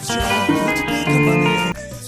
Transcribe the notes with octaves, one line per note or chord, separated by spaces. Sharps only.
A#3
B4
D#3 D#4
G#4
A#3
D3 F4
F3
A#4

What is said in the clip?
gooti beekamane